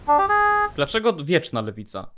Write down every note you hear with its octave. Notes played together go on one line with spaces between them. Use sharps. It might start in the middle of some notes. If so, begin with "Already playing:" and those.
D4
G4
G#4